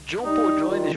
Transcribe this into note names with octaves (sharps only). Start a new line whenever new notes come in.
G3 D#4
D#3 F4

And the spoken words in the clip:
John Paul Jones,